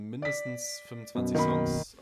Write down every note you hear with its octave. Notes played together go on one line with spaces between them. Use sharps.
D5 B6
F#2 B2
D#3 A#3 B5